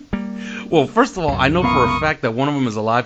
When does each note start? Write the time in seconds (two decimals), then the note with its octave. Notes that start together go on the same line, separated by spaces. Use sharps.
0.13 G3 A#3
1.28 C2 F#2
1.63 C#2 B3 E4 A#4 F5 C#6 D#6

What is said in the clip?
Well, first of all, I know for a fact that one of them is alive